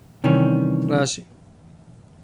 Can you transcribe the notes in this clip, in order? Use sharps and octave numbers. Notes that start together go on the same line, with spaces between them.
C3 D#3 E3 G3 C#4